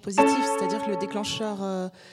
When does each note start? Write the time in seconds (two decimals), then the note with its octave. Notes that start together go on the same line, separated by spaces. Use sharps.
0.18 C#4 A4 C#5 A5 E7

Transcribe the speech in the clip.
positif. C'est-à-dire que le déclencheur euh,